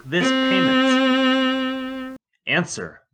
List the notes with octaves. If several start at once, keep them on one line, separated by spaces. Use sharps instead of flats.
C4